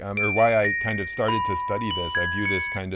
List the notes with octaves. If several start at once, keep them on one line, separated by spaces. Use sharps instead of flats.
D7
A#6
B5
F#7
G#6
C#7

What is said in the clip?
um, or why I kind of started to study this. I view this kind